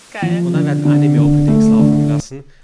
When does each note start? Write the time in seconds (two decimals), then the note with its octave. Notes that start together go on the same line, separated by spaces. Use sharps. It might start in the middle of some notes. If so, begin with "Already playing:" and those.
0.22 F3
0.54 D3
0.85 D3
1.16 D3
1.48 A3
1.79 D3